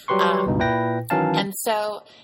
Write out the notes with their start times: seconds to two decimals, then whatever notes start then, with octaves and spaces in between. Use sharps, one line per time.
0.08 F#3 G3 G4 B4 C6 C#6
0.46 C#2 G2 B2 D#4
0.59 A#2 E4 B4 G5 A#6
1.10 D#3 E3 F#3 C#4 F5 A5